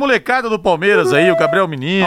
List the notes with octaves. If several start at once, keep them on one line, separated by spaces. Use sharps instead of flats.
A4
F#4
E5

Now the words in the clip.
molecada do Palmeiras aí, o Gabriel Menino.